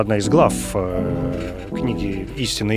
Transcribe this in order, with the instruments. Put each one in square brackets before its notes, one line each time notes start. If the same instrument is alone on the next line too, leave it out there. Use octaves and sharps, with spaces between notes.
[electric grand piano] A2 F#3 B3 D4
D#3 G#3 C4
E3 G#3 B3 E4